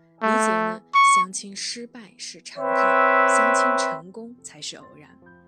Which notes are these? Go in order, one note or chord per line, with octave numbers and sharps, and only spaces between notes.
A3
C#6
C4 B4 C#5 E5